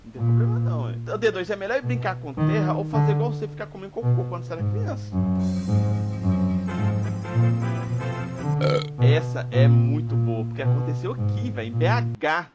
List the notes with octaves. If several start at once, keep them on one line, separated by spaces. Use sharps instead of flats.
A#2
B2
D#3
D3
B2
G#2
F#2
G#2
F#2
G#2
A#2
B2
D3
B2
A#2
A#2
B2
G#2
A#2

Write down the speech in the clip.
Não tem problema não, ué. O D2 é melhor brincar com terra ou fazer igual você ficar comendo cocô quando você era criança. Essa é muito boa, porque aconteceu aqui, velho, em BH.